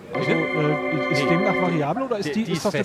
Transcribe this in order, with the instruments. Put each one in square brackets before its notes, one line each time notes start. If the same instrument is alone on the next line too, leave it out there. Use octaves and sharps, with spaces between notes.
[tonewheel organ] C4 F#4 D5 C6